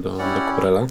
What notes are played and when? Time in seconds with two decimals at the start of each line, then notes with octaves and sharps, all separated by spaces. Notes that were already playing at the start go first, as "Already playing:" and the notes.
0.19 C#4 E4 G4 D5 F#5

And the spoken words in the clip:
do, do Quarrela.